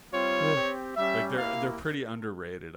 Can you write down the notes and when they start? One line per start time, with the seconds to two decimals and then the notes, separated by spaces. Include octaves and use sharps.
0.12 G3 C4 F4 C#5
0.55 C4 G4
0.95 G3 C#4 G4 E5
1.37 A#3 E4 G4 F5